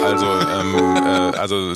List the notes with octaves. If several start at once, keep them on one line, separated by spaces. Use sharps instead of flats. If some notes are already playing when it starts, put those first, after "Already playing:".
Already playing: D4 F#4 A4
E6
C#4 F#4 A4